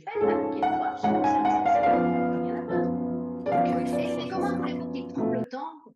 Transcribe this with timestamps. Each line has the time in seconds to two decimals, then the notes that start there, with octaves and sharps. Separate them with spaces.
0.15 G#4
0.21 G#2 G#3 C#4 F4 A4
0.63 F#5
1.03 G#2 G#3 C#4 F4 F#5
1.24 G#5
1.45 F#5
1.66 F5
1.75 D5
1.83 F#2 F3 B3 F4 F5
2.69 F#2 F3 B3 F4
3.46 D5
3.51 F#2 F3 B3 F4 F5
3.93 D5
4.34 F#2 F3 B3 F4
5.17 B2 A3 F4